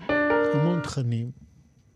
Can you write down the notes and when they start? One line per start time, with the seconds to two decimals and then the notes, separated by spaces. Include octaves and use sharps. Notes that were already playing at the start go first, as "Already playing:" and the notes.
0.09 D4
0.30 A#4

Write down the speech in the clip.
המון תכנים,